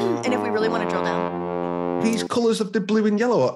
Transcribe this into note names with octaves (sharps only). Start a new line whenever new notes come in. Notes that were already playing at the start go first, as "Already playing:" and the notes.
Already playing: A#2
G#2
F2
F2